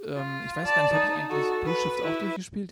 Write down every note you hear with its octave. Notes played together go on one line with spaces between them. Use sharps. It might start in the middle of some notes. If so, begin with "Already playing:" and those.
F4
D5 A5
D#4
F#4 A4
B4
E4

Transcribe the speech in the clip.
Ähm, ich weiß gar nicht, habe ich eigentlich Blue Shift auch durchgespielt?